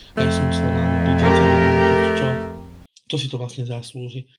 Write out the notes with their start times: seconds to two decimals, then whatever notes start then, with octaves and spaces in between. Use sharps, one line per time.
0.17 F2 A3
1.21 G4 A#4